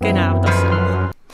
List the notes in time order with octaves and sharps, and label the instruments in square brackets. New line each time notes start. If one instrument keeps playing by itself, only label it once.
[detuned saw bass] F#2 [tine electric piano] B3 C4 E4
[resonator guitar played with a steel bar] F2 F3 B4
[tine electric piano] C6 F6 F#6